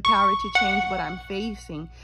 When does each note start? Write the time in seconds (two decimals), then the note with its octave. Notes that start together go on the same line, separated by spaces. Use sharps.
0.05 C#6
0.55 F#5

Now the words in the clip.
power to change what I'm facing.